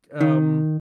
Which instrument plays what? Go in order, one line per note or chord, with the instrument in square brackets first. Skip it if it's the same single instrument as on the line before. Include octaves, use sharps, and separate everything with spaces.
[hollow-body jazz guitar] D#3